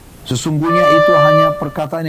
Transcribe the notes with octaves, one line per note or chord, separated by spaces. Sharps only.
D5